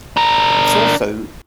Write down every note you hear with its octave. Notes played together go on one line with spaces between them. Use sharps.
D4 A#4